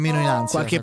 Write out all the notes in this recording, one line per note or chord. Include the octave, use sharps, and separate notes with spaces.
B3
E4
D#4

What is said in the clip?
meno in ansia. Qualche